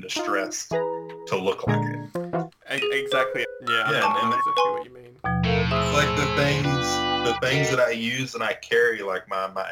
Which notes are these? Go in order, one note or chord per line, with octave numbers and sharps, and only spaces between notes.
D#4 F4
E3 G#4 B4 A#5
A#2 D3 G#3 A#5 G#6
F3
E3 F3 F4 F#4
G#4 D#7
C5 D6
B4
E6 F6
G#5 A5 C#6 D6
B4 G#5 C6
D#2 B2 F3
A2 A4 A#4 E5 F5
G#4 C5 E5 D#6 E6
B3 D4 F4 B4 G5 D6
G3 F#4 A4 A#4 D#5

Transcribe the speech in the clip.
distressed to look like it. Exactly. Yeah. I Yeah, know, I know exactly what you mean. It's like the things the things that I use and I carry, like my, my